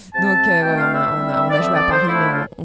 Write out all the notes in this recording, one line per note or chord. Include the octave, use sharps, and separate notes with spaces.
C3 G3 C4 A5
B2 A3 C4 G5
F5
E5
E3 G3 C4
D5
D3 F3 C4 E5
D5
C5
A2 F3 A3 D4 E4
F4